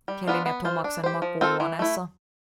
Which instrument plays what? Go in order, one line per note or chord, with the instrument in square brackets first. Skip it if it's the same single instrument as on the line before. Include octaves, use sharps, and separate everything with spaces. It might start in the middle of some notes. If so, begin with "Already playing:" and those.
[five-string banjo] G3
B3 D4 F4
B3
F4 C5
D4
G4 C5
F3
C4 F4 A4
E3
A3 E4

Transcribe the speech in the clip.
Kelin ja Tomaksen makuuhuoneessa.